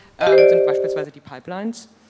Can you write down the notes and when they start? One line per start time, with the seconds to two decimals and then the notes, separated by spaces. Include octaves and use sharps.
0.21 D#5
0.27 G4
0.32 C5
0.38 D5